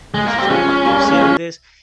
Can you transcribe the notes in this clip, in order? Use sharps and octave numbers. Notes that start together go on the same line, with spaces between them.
G#3
A#3
G3 C4
F3 G#3 C#4
G3 A#3
G#3
A#3
F3 G#3